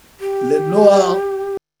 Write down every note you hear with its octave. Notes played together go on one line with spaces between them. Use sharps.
G4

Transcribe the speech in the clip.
לנוער